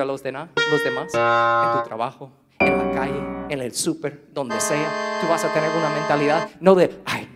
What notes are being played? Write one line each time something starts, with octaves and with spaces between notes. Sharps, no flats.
A#4
A#2
B1 G3 C#4 F#5 D7
A3 G#4 D#5 A5 C6 G6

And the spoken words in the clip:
a los, demás en tu trabajo, en la calle, en el súper, donde sea, tú vas a tener una mentalidad no de, ay,